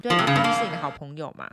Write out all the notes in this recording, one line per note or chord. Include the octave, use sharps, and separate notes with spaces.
F3
C3
C#3
G2
A#3